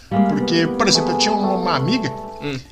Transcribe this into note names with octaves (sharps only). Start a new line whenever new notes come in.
G3 G#3 A#3 F5
B3
A3 G#4 B4
A3